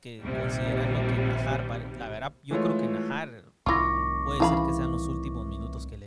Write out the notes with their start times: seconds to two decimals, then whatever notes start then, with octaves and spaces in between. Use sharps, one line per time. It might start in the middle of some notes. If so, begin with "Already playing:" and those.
0.21 A#1 D#2 C3 G3
2.51 E3 G#3 A3 F4 C#5
3.66 C2 A2 D#3 E4 F4 C#6 D6 A#6
4.40 C#3 E3 F5 B5